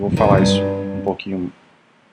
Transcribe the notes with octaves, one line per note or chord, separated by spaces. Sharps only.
D#3
G#2
B2
G2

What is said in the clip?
vou falar isso um pouquinho